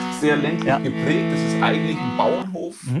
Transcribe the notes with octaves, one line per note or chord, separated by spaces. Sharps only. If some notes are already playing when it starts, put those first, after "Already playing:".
Already playing: F#3 B3
E3 A3
E3 A3
F#3 B3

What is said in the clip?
sehr ländlich Ja. geprägt. Das ist eigentlich ein Bauernhof, Mhm.